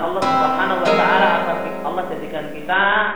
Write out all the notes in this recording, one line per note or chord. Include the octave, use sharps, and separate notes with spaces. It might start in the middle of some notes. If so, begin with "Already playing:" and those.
C4 E4 B4
F#3 G#3 E4 A#4 G#5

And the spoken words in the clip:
Allah Subhanahu wa taala agar Allah jadikan kita